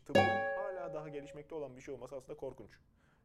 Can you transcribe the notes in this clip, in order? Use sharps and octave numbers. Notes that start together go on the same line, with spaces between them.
C#5 G5